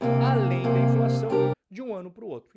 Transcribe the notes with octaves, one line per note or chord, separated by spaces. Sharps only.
D2 C3 A#3
D2 C3 A#3
C3 G3 D4 G4 A#4